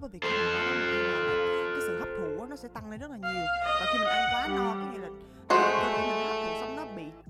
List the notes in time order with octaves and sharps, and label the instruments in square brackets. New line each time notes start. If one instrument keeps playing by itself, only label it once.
[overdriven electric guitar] A4 C5
[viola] F5
D#5
F#5
G3
[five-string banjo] G#3 F#4 C5 [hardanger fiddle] A3